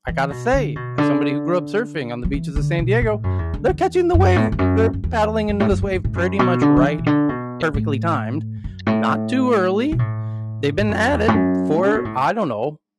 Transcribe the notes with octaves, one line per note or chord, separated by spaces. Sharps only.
E3
B2
D3
B2
D3
F#3
E3
D3
B2
A2
F#2
E2
D3
E2
F#2
A2
E2
F#2
F#2
E2
F#2
A2
F#2
A2
F#2
A2
F#2
B2
D3
F#3
E3
B2
D3
B2
A2
F#2
A2
B2
A2
A2
F#2
E2
A2
F#2
D3
B2
A2